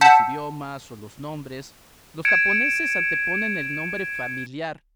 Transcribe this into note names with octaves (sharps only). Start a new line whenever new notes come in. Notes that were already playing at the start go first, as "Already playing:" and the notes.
F#5 A5 E6 G6 B6 C#7
G#6 C#7 D7 E7